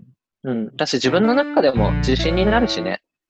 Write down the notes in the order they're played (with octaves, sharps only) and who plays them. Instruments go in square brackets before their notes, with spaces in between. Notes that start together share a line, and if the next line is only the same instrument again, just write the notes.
[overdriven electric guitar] B2 D#4
D4
[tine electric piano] A#1 [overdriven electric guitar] D3
[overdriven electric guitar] E4 C#5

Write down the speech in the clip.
うん。だし自分の中でも自信になるしね。